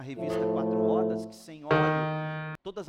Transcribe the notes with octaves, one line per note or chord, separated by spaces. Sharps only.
A2 F3 A3
D#3